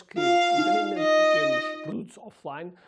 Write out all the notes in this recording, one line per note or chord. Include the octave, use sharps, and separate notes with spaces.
F4 F5
D#4
D#5